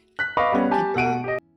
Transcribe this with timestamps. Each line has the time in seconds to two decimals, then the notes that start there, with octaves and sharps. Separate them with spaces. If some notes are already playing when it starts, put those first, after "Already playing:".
0.19 F#6 B6
0.37 B4 D#5 F5 B5 C#6 D6
0.52 G3 B3 C#4
0.71 G4 G#5 A5
0.95 B2 F#5 D7 D#7
1.24 G4 D#5